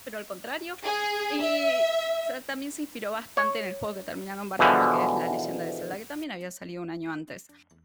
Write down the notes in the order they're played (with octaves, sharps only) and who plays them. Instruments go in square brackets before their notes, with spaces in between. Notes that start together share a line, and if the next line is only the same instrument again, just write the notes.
[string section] G#4
E5
[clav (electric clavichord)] C#5
E2 B2 D3 E3 F3